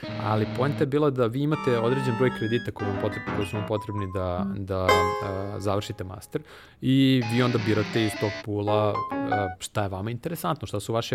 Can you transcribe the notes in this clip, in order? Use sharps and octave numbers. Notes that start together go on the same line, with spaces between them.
A2 D#4
G3 A4 A#5 D6
A5
G#6
B3 G4
G2 D#5
A6 B6
F2 G#2 B2
D#7 F7
A#1
B5
C6
G3
G#4 C5 C#5
D2 G#5
D4 F#4
D#2 F#3
F3 G3
D5 F5
D4 E5
G#4
C6
C#4
F#5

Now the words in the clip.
ali poenta je bila da vi imate određen broj kredita koji, vam potrebni, koji su vam potrebni da, da e, završite master i vi onda birate iz tog pula e, šta je vama interesantno, šta su vaši